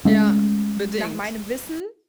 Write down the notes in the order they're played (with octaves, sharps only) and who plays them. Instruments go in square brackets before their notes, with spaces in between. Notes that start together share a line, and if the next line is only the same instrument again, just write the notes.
[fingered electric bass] G#3 A3 C#4